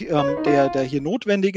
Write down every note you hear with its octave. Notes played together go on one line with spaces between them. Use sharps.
C#5
B4
D#4
F4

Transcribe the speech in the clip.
ähm, der, der hier notwendig